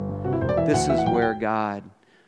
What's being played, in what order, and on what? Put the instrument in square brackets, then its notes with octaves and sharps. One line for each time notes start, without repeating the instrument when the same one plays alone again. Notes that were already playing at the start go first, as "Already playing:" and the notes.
Already playing: [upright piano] G1
G2
C3 F#4
E4
E1 C5
D5
E3 E5
D2 F#5
E3 E5
F#5
B1 G5
F#5
G5